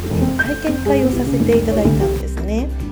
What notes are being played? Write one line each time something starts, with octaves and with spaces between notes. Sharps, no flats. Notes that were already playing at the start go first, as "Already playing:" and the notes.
E1
C4
G6
C4
G#3
B3
C#3
F1
C#5
D2
G4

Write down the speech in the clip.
えー、と体験会をさせていただいたんですね。